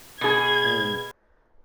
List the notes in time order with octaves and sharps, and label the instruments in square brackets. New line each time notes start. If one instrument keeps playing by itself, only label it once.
[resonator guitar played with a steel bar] B2 G#4 [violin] G#6